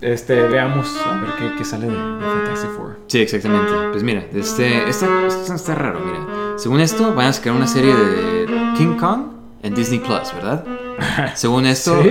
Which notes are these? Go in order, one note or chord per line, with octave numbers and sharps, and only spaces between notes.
D#4
D4
D#4
D4
A3
G#3
G#3
A3
G#3
F#3
F3
F#3
G#3
A3
A#3
G#3
A3
A#3
B3
C4
B3